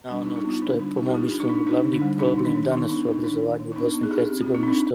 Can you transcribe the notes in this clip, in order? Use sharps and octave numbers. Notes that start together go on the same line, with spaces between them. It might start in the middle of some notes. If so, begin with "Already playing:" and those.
G3 D4
D#4
D4
D#4
B3 F4
D3 D4
G3 D4
D4 D#4
G4
D4 F4
D4
D#4
D4
D4 D#4
D3
D4
G3
D4 D#4
D#3
D4
D#3
D#3 D#4
B3 D4
D4 D#4
D#3 D4
D#3
D#3
D#4
B3 D4
B3 D#4
G#4
D4 G4
C4
F4
C4
D#4
C4 D4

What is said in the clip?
na ono što je po mom mišljenju glavni problem danas u obrazovanju u Bosni i Hercegovini, što